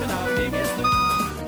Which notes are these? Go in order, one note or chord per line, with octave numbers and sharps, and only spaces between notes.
C4
B4
D5
D#6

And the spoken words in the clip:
nou niet meer stuk,